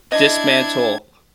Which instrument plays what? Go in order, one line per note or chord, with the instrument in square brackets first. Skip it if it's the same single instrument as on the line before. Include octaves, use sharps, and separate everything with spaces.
[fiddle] D4 E4 [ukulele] D#5 [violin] G#6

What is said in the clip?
dismantle